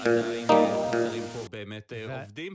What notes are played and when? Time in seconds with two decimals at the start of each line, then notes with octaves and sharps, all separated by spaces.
0.06 A#2
0.49 G3 A#3 D#4
0.93 A#2